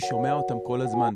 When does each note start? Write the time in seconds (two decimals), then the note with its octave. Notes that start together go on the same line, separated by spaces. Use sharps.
0.02 F#4 A#4 C#5 F#5
0.85 F#5
0.93 F4 A#4 C#5 G#5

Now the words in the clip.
שומע אותם כל הזמן,